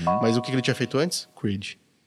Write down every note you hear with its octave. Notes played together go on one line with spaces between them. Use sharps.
D#5 F#5 B5 C#6